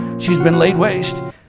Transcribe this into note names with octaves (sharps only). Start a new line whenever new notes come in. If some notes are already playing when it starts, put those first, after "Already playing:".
Already playing: A#2 F3 A#3 C#4
F4
F#4
F#4
F2 C#3 F3
F4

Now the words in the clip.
she's been laid waste.